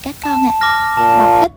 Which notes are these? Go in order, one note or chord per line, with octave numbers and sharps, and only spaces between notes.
A5
D6 F6 A#6
A#2 A5